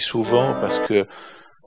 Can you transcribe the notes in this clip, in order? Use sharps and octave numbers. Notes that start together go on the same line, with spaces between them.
G3 A4
C3 G4
D#4
B3 D#4 A4 B4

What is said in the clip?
souvent, parce que,